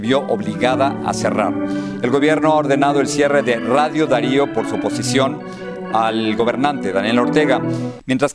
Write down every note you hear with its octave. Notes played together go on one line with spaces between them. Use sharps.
G3 G4
G3
E3
D4
A2 F#4
F#3 G4
A2
C#4 F#4
D4 G4
G3
C#3
C#3
D4
D3
D3
D3
E4 G4
D3 A4
D3 A4
A3 C#5
E4 D5
C#5
B3 D5
E4
E4
D5
D3 E5
E4 F#5
E4 G5
C#4 F#5
D4 G5
B2 F#5
B3 F#5
F#3
F#3 C#5
F#3 C#5
B4
F#3
C#5
E4
A3 G5
E4 F#5
F#3
F#3 F#5
B3 F#5
B3 B4
F#4
D4 G4
E3 A4
E4 B4
B2
C#5
B3